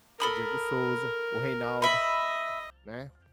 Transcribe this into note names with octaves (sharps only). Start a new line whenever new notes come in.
A4 A#4 B5 D#6
D#5 E5 B5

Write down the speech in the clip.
o Diego Souza, o Reinaldo, né?